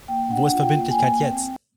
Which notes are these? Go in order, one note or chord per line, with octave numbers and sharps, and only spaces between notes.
A#3 G5
D4 F#5
F4
G5
A#3
G#5
A#3
C4 G5